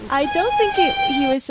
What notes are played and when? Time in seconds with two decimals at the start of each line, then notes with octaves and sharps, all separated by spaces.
0.25 G#5
0.73 G5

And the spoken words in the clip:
I don't think he he was.